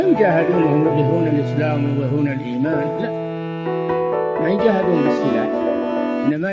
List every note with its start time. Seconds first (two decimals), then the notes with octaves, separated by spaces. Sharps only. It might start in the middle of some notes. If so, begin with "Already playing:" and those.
Already playing: D3 B4 E5
0.15 E5 A5
0.30 D5
0.38 F#4 B4
0.53 A4
0.61 F#4 B4
0.84 B2 E4 A4
2.65 B4
2.72 E3 E4 A4
3.66 F#4 B4
3.89 F#4 B4
4.12 A4 D5
4.36 B4 E5
4.59 A3 A4 D5
4.82 F#4 B4
4.91 B3
5.06 D4 F#4
5.21 A3
5.29 E4
5.52 B3 D4
5.61 E4
5.67 D4
5.74 E4
5.82 D4
5.89 E4
5.96 D4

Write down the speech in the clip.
يجاهدون وهم يظهرون الإسلام ويظهرون الإيمان. لا. ما يجاهدون بالسلاح. إنما